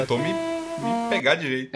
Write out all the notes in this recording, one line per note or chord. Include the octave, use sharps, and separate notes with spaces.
E4
A#3